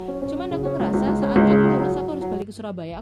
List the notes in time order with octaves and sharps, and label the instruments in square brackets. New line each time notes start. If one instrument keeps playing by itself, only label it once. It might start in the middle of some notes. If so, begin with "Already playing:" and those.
Already playing: [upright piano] F#3
C#4
C#4
F#3
C#3
C#4
C#2
C#2
C#2
C#4
C#2
C#3
F#3
F#3
F#3
F#3
F#3